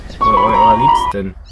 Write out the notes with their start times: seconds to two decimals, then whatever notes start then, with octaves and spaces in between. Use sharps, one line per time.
0.21 C#6
0.37 B5
0.54 A#5
0.71 A#5
0.88 B5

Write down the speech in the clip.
Eu eurer Liebsten.